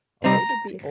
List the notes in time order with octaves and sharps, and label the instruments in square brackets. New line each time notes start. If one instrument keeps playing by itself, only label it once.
[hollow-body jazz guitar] C3 G3 C4 D#4 [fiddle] A#5